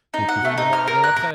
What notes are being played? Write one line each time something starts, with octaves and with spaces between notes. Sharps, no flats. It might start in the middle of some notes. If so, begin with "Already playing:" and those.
D#4
F#5
A3
D#4
F6
A#4
F#6
A#4